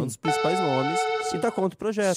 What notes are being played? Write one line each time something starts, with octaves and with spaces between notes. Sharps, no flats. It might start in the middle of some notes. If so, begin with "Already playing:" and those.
A4 F#5